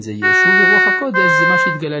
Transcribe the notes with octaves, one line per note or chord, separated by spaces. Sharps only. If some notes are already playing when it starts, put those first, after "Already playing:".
F#4
C5